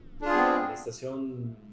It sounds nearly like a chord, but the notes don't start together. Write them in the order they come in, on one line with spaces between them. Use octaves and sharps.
D4 F4 G#4 B3 C4